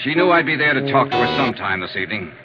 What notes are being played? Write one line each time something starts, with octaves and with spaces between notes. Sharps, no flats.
D#4 G#4 D#5
C#3
D#2 F#4 B4 F#5 G5 A#5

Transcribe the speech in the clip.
She knew I'd be there to talk to her sometime this evening.